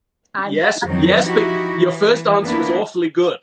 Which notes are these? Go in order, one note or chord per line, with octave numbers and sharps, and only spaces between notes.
F2 D#3 F#3 C4 D#4
F3 D#4 E4 F#4 G4
E3
A#3 B3 D4 E4 B4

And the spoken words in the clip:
I'm, yes, yes, but your first answer was awfully good.